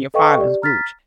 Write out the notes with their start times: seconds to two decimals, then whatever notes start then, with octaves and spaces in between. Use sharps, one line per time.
0.14 A4 B4 D#5 F5 G5 C#6
0.38 G4 D5
0.62 A#5 F6 A6 B6